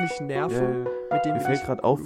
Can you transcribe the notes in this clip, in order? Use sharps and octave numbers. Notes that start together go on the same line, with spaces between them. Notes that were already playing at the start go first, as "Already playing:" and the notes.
Already playing: F#5
B4
F#4
F#4
B4
B4 F5
F5
F#4
F#5
E4